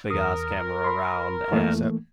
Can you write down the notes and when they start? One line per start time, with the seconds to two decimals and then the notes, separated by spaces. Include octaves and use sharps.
0.10 E2 A#4 D#6
0.84 B5 C6
1.51 E3 A3 A#3